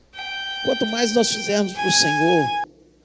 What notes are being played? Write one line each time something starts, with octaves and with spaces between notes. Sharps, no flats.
G5
G#5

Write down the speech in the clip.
quanto mais nós fizermos para o Senhor,